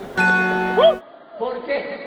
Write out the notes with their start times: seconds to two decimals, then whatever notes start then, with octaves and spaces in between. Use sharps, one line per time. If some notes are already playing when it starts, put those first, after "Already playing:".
0.17 F#3 A#3 F#4 A5 F#6 D#7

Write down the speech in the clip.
¿Por qué?